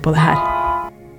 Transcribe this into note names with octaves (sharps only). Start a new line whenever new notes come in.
G#3 A3 E4 F4 B5 D#6